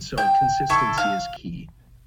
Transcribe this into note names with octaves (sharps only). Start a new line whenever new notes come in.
G5
E4 A4 C#6
F5